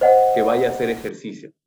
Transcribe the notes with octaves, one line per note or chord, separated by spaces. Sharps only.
C5 D#5 F#5